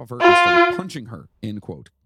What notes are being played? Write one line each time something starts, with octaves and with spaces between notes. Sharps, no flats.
F4